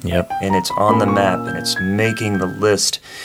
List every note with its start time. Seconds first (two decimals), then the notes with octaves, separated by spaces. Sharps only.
0.11 E5
0.30 G5
0.50 A#5
0.70 B5
0.88 A#2 A#3 C#4 B5
1.08 C#6
1.28 E6
1.47 G6
1.76 G#6
2.04 G6
2.34 G6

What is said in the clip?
Yep. And it's on the map and it's making the list